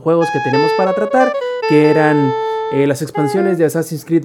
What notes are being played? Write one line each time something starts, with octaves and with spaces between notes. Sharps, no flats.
G#5
A4
C#5
C#5
D5
C#5
B4
A4
A4
G#4
F4